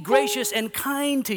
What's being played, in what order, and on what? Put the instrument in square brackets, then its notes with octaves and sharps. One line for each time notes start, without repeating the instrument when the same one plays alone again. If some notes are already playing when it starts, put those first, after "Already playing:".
[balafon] G#4 G#5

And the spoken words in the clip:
gracious and kind to